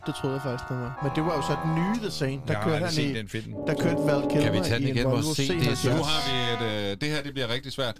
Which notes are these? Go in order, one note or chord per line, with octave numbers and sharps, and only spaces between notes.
D#4 F#4 F5 F#5 A5
B3 C4 E4 C#5 G#5
G#2 B2 D3 G#3 C#4 D4
D#2 F#4
B3 F5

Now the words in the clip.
Det troede jeg faktisk, den var. Men det var jo så den nye The Saint. Der har kørte han set i... den film. Der kørte Val Kilmer Kan vi tage den i en igen, Volvo C, det C70. Nu har vi et... Øh, det her, det bliver rigtig svært.